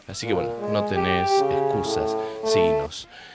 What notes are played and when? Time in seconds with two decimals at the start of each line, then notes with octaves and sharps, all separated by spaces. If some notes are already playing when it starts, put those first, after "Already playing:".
0.23 A#2
0.59 G#3
0.96 G4
1.39 C#3
1.85 A2
2.44 A3